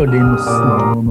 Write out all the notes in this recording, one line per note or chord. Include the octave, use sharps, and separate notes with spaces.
C2 F6
D#6
C2
D#6
A#2 D6
D#6
D6
A#2 C6
A#5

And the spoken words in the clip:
olhei no, no, no-